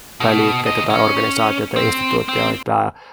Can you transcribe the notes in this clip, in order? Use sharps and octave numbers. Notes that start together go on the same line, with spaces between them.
B2
D#2 D#5
C#4
C4
C4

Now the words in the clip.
tai liikkeitä tai organisaatioita ja instituutioita,